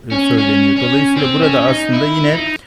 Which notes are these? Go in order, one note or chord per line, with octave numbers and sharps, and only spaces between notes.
C#4
C#4
C#4
C4
C#4
D#4
E4
D#4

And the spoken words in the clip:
söyleniyor. Dolayısıyla burada aslında yine